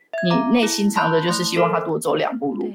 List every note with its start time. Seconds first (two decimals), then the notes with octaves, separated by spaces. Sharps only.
0.13 E5 G#6
0.30 F5 A#5 D6
0.63 E4
0.96 A5 B5 C6 F#6 G6
1.29 A3 E4 C6
1.56 A4 A#4 C5